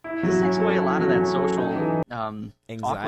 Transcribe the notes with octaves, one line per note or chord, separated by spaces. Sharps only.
E4
F#3
C#4
A4
E4
F#3
C#4
A4
D#4
E3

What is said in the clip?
This takes away a lot of that social um, Anxiety?